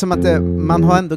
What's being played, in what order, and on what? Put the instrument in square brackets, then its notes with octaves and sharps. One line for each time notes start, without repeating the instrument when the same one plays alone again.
[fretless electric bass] F2
E2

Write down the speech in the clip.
som att det, man har ändå